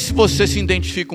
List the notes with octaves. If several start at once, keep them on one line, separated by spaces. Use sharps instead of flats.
E2 C#4
C#3 C#4
E2 C#4
E2
E2